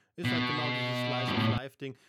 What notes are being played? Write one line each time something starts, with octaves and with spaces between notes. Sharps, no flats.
B2
G2
A2